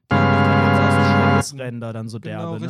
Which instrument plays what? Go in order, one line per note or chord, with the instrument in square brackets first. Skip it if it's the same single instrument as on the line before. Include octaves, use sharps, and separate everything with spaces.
[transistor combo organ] G2 C#3 G#3 B3 F5 C6